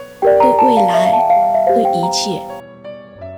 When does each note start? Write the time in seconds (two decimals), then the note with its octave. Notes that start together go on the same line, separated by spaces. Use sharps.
0.22 G4 A#4 D5 G5
0.40 A#5
0.59 A5
0.77 F5
0.94 E5
1.06 F5
1.13 A5
1.19 G5
1.30 F5
1.54 E5
1.67 G4 C5 F5
1.85 G5
2.03 A#5